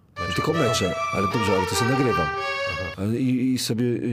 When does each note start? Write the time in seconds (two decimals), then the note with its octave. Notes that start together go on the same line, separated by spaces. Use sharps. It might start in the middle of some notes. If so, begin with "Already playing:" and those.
0.17 D5
0.54 E5
0.96 D6
1.32 A#4
1.74 G4
2.09 G4
2.38 C#5